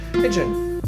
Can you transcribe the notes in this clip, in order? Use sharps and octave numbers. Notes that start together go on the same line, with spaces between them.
F4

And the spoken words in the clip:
É de género,